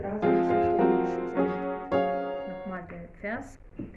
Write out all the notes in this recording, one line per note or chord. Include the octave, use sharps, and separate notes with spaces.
F3 G#3 C4 F4 G#4
F4 G#4
F3 G#3 C4 F#4 A#4
F#3 C#4 G#4
F#3 C#4 G#4 C#5 F5